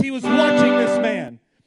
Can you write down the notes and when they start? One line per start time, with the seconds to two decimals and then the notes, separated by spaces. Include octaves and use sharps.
0.24 G3 B3 D4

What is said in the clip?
He was watching this man.